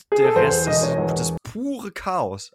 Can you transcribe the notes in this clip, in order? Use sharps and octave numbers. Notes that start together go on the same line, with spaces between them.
G#4
A4
E2 C5
E1 D#5
C#5
E2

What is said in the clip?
der Rest ist das pure Chaos.